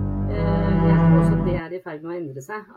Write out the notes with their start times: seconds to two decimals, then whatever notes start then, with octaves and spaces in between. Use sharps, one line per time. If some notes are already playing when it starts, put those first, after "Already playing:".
Already playing: G1 G2
0.35 E3